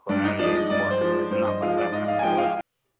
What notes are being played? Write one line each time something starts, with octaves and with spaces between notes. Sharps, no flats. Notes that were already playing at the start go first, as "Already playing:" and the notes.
G2 D4
D#4
F3 G#3 D5
D#5
G2 D5
C5
F3 G#3
G2 C5
D#5
F3 G#3 F5
D5
G#2 D#5
F5
G#5
F3 G#3 G5
F5